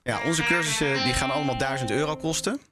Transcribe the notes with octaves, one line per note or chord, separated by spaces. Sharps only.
A#3
A#3
A3
A#3
C4
C4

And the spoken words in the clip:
ja, onze cursussen die gaan allemaal 1000 euro kosten.